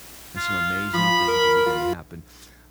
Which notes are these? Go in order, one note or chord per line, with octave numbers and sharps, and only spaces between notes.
F4
F3 B5
A#4
F4